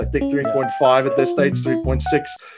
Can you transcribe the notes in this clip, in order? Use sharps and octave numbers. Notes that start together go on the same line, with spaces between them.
B1
C#4
E5
G5
E6
C#5
F4
F#3
B2
E4
D2
F#5